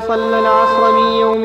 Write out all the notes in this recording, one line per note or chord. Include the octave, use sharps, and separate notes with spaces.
C5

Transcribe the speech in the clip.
صلى العصر من يوم